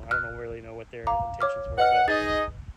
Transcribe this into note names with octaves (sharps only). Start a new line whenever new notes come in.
F6 F#6
F5 A#5 D6
C#5 D6 F6
B4 D#5 F#5 F6
D#4 G#4 D#5 A6